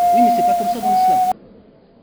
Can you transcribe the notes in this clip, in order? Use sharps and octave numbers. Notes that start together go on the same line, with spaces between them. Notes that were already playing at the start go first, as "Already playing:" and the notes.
Already playing: F5
F#5